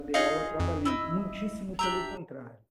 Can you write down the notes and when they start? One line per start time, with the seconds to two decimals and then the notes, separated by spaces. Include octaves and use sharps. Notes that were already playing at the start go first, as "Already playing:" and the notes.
0.14 D#4 F4 G#4 D#5 F5
0.60 F2
0.85 E4 D#5 E6
1.79 D4 G4 E5 A#5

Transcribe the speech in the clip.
de aula trabalhando, muitíssimo pelo contrário.